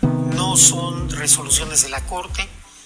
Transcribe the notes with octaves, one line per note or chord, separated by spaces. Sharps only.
C3 D#3 B3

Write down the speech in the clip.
no son resoluciones de la Corte,